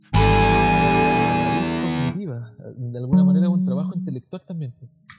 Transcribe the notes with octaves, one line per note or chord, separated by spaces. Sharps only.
G#1 E2 D3 G3 G#5 B5
F#3